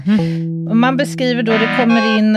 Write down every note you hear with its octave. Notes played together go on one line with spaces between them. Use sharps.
E3
G3 G#3 B3
C5 G#5 C#6